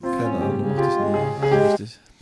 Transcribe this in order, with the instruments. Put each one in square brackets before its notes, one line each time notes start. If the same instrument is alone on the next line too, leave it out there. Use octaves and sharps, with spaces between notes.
[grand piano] C4 [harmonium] F4
[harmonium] C#4
[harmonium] C#3 [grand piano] G4
[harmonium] C#3
[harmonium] F4 [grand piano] G4
[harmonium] G#3
[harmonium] C#3 [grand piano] G#4
[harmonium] C#3
[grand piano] G#4
[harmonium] G#3 [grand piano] G4